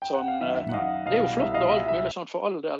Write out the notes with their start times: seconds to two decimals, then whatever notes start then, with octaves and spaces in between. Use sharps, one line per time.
0.02 G5
0.15 F#5
0.28 F5
0.40 F#2 D#3 E5
0.69 F#5
0.73 F#2 D#3 D#5 F5
1.06 C2 B2 D#5 F5
1.38 C2 B2 E5
1.54 D#5 F5
1.71 C2 A#2 E5
1.88 E5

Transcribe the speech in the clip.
Sånn, eh, Nei. det er jo flott og alt mulig sånn for all del.